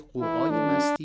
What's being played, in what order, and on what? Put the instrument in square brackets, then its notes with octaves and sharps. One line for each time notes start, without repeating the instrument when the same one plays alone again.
[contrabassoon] E3 [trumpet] E4
[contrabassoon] A2 [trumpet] D4
[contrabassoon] F#2